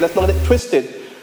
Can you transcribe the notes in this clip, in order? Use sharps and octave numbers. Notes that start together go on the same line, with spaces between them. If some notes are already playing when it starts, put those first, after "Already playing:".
D#2